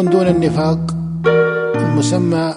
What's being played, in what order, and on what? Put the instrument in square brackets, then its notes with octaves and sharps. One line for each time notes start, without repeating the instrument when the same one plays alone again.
[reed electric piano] F4
D#2 E3
[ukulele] F#4 A#4 D5
[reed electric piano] A#2 [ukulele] D4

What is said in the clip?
دون النفاق المسمى